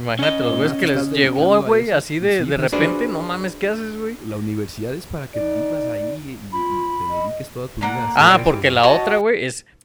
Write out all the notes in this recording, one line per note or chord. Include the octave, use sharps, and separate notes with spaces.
C#4 D#5
D4 F#4 G#4 B4 C5 D5
D#4 D5
F4 B5
D#5
D3 A#3 F#5
E3 G3 C4
C#3
F#4 C#5 D#5 A5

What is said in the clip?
Imagínate los güeyes que les llegó, güey, así de, sí, de pero es que repente, no mames, ¿qué haces, güey? La universidad es para que vivas ahí y, y te dediques toda tu vida a hacer Ah, eso, porque güey. la otra, güey, es